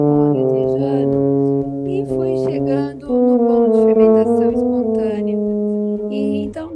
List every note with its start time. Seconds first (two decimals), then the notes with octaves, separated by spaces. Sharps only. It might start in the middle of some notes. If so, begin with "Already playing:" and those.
Already playing: D3
0.34 C3
0.77 C#3
1.64 C#3
2.07 C3
2.51 C#3
3.09 B3
3.38 A#3
3.66 A3
3.96 A3
4.25 A#3
4.53 B3
4.83 A3
5.12 G#3
5.99 G#3